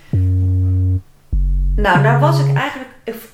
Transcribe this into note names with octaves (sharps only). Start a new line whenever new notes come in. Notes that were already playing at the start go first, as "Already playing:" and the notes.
F#2
F#1
C#3